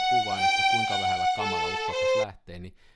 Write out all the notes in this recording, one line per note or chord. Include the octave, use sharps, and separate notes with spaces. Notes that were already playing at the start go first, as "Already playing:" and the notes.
Already playing: F#5
G5
F#5
A4
C5